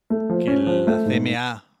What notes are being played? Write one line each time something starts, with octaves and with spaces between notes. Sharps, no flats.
A3
F3
C#4
F3
A3
G#2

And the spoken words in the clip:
que la CMA